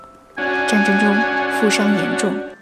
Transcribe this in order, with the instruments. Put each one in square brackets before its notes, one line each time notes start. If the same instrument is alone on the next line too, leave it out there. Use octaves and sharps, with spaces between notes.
[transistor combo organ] C#4 D4 F#4 [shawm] G#5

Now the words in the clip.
战争中负伤严重，